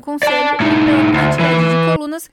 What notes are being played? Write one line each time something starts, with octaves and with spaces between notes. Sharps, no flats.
D5 A5
A2 D#4
D2
E3 B4